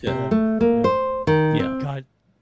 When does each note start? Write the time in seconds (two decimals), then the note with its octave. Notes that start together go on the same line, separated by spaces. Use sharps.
0.07 C3
0.31 A3
0.61 A#3
0.84 C5
1.27 D#3
1.59 C4